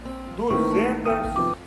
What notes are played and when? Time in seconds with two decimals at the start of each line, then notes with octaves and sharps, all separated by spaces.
0.05 C4
0.50 A2 D#3 A#3 C4 B4 C#6
0.71 A3
1.05 D#3 A#3 G5 D#6 D#7
1.36 C3 F3 B3 D6